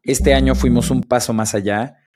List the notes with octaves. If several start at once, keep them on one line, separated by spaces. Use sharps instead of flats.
B1 G3
E3 G3